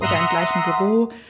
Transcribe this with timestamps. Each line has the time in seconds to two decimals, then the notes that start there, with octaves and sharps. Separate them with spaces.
0.01 E5 F#5 A#5 C6 D#6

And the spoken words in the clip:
oder im gleichen Büro